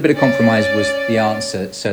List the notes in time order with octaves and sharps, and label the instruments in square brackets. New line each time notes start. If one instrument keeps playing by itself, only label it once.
[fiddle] C#4 D5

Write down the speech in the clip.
bit of compromise was the answer so